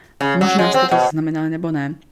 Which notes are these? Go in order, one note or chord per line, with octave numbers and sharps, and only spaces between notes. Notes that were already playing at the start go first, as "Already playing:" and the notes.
C#3
F#3
G#3
C4
B2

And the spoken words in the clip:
Možná jste to zaznamenali nebo ne,